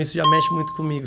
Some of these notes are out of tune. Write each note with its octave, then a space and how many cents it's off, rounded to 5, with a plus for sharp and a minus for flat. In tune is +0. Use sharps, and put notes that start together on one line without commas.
C6 +25